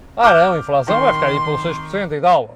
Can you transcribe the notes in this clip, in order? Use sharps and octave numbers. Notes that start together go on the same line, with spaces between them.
D6 F6 G6
D#3 C6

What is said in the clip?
ah, não, a inflação vai ficar aí pelos 6% e tal.